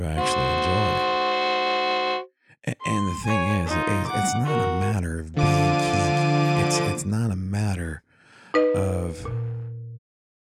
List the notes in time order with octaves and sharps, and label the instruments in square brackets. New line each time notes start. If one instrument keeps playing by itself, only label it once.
[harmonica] F#4 C5
[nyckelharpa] C6
C#5 G#5
D#4 F4
F#5 D6
F#4 A#4
[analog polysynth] D3 D6 D#7 [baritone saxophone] F3
[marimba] D#4 B4 D#5
A#2